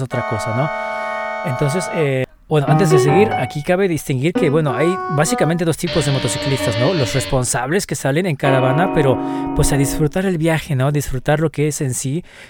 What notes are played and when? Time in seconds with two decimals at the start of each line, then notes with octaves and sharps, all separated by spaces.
0.11 A3 D#5 F#5
2.67 D#3
2.91 F#4
3.07 G#1
3.31 F#5
4.35 B3
4.67 F#4
5.25 B3
5.87 C#2 F#2 D4 D#4 D5
8.45 C#3 E3 D#4 F#4